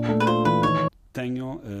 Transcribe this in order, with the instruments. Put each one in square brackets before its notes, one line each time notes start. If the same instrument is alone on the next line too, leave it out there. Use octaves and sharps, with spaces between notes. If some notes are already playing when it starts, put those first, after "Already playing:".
Already playing: [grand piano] A#2 D4
A3
[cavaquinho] B4
[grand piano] F4 [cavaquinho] C5
[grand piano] E3 [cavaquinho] B4
[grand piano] D#3 [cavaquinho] C#5